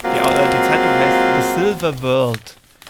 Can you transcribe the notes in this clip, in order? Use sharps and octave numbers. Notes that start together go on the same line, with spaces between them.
F#3 G#3 A#3 C4 F4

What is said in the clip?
Die, äh, die Zeitung heißt The Silver World